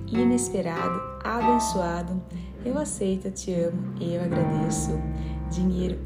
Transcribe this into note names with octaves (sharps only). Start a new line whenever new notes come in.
F#3
C4 G4
A3 D#4 G4
A2 D#3